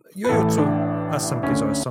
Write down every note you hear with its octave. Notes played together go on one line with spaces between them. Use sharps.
B4
A1 A2 E3 A4
D4
D2 D3 C#4